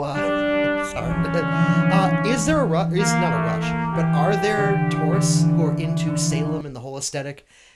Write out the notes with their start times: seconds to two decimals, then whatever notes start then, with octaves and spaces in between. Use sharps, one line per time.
0.15 G3 D4
1.00 E3
1.10 F3 C#4
1.42 D3
1.52 E3
1.62 D3
1.73 E3
2.05 E3
2.99 A#3
3.31 A3
3.62 A#3
3.94 E3 G4
4.26 E3
4.57 D3
4.89 E3
5.12 D3
5.36 E3
5.60 D3
5.83 E3
6.07 D3
6.30 E3